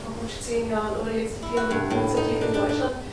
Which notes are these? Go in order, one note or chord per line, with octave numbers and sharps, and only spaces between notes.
E4
F#4
G2
A2
D#4
D4
D4
D4